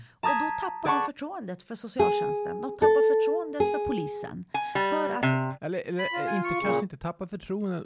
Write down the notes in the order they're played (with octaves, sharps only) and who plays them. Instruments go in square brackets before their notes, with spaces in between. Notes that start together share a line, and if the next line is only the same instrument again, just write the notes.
[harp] A5 A#5 D#6 G#6 B6
G#4 D5 F#5 A5 B5 C#6
[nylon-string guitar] G#4
A4
G#4
[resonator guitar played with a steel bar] G#5
G3
C3
[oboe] B5
[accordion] F4
[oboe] G#5
C#6
[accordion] A#2 C#3